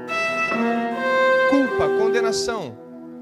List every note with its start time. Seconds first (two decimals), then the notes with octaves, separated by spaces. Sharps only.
0.10 E5
0.55 A#3
0.95 C5
1.69 G4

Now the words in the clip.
culpa, condenação,